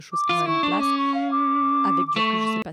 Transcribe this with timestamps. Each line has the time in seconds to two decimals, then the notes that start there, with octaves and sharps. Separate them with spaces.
0.12 D6
0.29 F4
0.46 E4 C#6
0.63 D4
0.70 C#6
0.80 C#4 D6
0.97 C#6
1.14 F5
1.31 D6
2.07 D6
2.16 A3 C#6
2.40 C#6